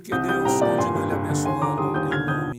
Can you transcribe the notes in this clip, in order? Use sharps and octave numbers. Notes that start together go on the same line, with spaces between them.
C2 D#6 G6
G3 D#6 G6
C2 G5 A#5
A#2 D5
G2 G#5 C6
G2
G2
D3
D#2 G#5 C6
D3 A#5 D6
G3 C6 D#6
D#2 D#6 G6
D3 F6 G#6
D3 D#6 G6